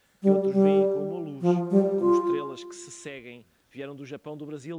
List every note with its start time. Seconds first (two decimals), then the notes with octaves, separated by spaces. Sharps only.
0.23 G3
0.52 G3
1.41 F3
1.71 G3
2.00 F4